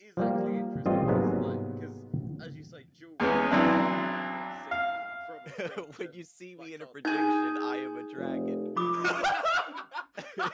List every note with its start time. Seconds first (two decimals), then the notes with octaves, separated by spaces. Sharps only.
0.17 F3 G3 A#3
0.86 A1 G3 C4 F4 D#5
1.08 G#2 C3 F#3 G#3 A#3 B3
3.20 E2 G#3 B3 C#4
3.51 B1 E3 F#3 C4 D4 E5
4.71 F5
7.05 D#4 G#4 G6
8.17 F1
8.77 F3 B5 D6 D#6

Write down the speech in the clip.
is actually interesting. Because like, because as you say, dual region is something that we've not seen from. A when you see me like, in a oh. prediction i am a dragon